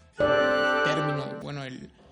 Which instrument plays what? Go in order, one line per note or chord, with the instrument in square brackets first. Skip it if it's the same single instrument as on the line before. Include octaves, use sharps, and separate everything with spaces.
[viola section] C4 A4 [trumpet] G4 [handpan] D5 [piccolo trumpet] F#6